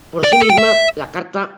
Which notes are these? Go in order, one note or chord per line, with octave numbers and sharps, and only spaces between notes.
D5
G5
A4
G5
E5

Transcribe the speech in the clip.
por sí misma la carta